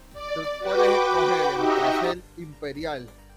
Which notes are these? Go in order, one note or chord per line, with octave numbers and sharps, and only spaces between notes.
D5
F#4 B4 G5 D6
D#4 F#4 G4 D#5 E5